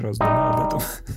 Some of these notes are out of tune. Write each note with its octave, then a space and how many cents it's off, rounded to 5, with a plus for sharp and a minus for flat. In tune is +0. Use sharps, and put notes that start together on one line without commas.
G3 +0 D#4 -10 E5 -40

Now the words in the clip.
раз думал об этом.